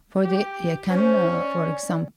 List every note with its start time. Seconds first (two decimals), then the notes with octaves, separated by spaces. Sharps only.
0.24 G4
0.90 C#4 C5
1.31 D5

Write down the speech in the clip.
Fordi jeg kan f.eks.